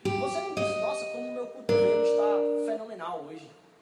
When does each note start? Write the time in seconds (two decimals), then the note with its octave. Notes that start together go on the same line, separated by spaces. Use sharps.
0.05 G4
0.57 D#5
1.69 D4 A#4